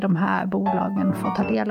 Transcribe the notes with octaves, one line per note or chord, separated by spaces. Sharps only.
C#5 E5 F#5 G#5 A5
A5
D4 D#6
A2 F#3
F#5 A#5 C#6 D6
C#2 F#2 G3 G#4 E7